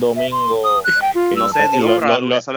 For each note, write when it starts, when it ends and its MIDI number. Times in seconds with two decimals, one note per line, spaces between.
0.16 0.27 76
0.32 0.51 84
0.64 0.79 87
0.84 0.99 90
1.02 1.11 79
1.15 1.34 65
1.36 1.51 88
1.53 1.80 81
1.85 1.97 65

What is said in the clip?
domingo eh, que no se dio,